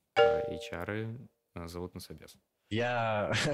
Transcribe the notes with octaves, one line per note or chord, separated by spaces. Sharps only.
A#4 D5 G5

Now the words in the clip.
а HR э, зовут на собес. Я